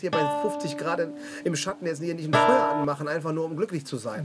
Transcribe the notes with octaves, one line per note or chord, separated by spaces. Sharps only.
D4
D4 E4 A#4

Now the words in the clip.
hier bei 50 Grad im Schatten jetzt hier nicht ein Feuer anmachen, einfach nur um glücklich zu sein.